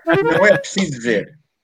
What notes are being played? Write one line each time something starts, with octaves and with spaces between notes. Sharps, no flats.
E4
G4
A#4
C#5